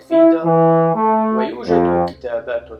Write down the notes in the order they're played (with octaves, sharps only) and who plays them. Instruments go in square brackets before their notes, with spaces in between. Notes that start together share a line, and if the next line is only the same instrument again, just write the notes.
[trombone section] E4
E3
A3
F2